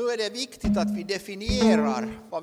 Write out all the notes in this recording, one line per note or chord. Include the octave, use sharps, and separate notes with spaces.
G#3
G#3
A3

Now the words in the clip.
är det viktigt att vi definierar vad